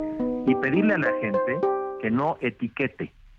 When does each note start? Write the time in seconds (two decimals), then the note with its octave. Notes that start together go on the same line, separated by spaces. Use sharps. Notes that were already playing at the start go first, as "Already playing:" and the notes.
Already playing: D#4
0.20 B3
0.48 G4
0.76 D#4
1.06 C5
1.34 C5
1.63 G4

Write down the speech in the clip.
Y pedirle a la gente que no etiquete,